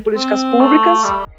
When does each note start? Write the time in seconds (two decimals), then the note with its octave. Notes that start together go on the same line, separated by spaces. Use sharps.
0.15 C4
0.61 A3
1.04 G3